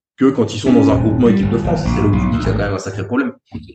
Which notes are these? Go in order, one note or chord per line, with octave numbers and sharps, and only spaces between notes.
C#4
D#1
G3
G1
F#1
A#1
B1
D2
G#1